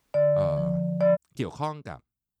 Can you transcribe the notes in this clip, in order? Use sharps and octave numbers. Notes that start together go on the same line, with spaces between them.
D3 D5
F3
F3 D5